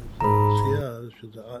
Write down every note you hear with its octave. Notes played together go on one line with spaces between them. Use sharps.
G#2 A#5 B5